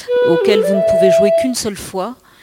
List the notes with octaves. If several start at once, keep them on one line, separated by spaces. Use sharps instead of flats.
B4
G4
A4
D5
E5